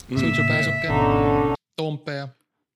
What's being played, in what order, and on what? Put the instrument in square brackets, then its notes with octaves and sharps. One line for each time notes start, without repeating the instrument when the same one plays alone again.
[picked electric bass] A2 C#3 A#3 [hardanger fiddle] E5
[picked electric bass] G#1 B2 [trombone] D3 [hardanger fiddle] C#4 D#4